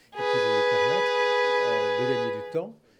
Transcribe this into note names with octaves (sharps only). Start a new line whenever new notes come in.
G#4 B4